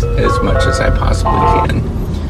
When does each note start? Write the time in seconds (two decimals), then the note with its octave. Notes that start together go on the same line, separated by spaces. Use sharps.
0.03 A#4
0.24 B4 C#6
0.54 C5 E5 E6
1.25 E5 F#5 A5 C6
1.40 F#4 G#4 A#4 F5 E6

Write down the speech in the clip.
as much as I possibly can.